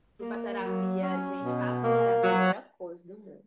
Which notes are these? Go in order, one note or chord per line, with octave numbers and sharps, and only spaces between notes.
A#3
F#3
C#4
B2
A#3
F#3